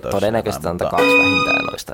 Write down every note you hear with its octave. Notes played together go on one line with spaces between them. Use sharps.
C#4 B4 D#6